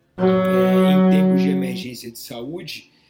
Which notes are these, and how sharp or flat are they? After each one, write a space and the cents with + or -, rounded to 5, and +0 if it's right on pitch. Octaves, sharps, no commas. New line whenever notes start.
F#3 +15